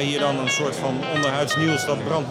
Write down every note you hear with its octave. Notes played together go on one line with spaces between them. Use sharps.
G#3
D#3
C#5
D#2
E2
C4
D#5
B2
D#5
F#5
A2
G#2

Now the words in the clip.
hier dan een soort van onderhuids nieuws dat Brand